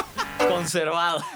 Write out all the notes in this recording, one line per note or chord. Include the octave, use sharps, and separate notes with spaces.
G2 D3 G3 C#4
B3 D4